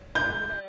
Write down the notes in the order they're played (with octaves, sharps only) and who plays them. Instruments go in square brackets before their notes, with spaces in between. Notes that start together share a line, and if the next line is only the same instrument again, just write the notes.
[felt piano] G6